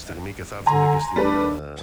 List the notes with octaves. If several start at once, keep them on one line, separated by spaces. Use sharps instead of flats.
D3 G#5 A#5 C6
G3 A3 D4 B4